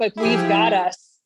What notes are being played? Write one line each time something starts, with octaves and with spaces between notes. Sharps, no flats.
F3 E4 G4 G#4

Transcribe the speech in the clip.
Like we've got us